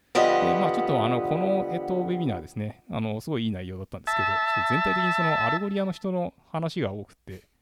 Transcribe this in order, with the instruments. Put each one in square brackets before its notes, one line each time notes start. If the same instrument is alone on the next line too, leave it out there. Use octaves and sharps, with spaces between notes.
[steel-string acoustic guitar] D3 F3 G3 B3 D#5
[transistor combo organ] E5 A5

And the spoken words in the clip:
で、まあ、ちょっとあの、この、えっと、ウェビナーですね、あの、すごいいい内容だったんですけど、ちょっと全体的にその Algolia の人の話が多くて、